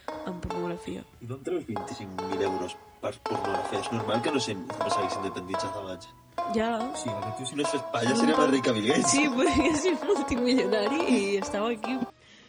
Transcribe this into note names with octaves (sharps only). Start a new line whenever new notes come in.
D#4
A4
G#4
A4
A4
G#4
A4
G#4
G4
G#4
G4
F#4
G#4
A4
G#4
A4
D#4
E4
F4
F#4
F4
E4
F4
F#4
D#4
E4
F#4
E4
C#4
C#4
C4
F#4
F4
C#4
C4
F4
E4
D#4
D#4
D4
C#4
B3
B3
B3
C#4
D4
D4
G4